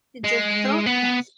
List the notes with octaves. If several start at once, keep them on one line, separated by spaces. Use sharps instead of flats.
G#3
B3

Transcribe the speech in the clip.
It's a throat cancer.